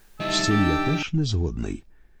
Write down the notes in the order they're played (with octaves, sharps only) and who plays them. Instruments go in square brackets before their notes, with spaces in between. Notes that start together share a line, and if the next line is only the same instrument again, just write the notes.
[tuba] D#3 [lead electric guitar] G3 E4 [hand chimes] D#5 [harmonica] A5 E6
[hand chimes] D4 [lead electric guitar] G4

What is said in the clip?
З цим я теж не згодний.